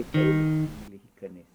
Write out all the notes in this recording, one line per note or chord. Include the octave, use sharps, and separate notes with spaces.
D#3